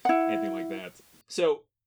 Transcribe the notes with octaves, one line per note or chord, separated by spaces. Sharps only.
E4 F#5